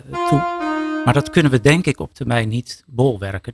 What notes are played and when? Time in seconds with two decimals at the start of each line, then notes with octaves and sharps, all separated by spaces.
0.14 F4
0.60 D#4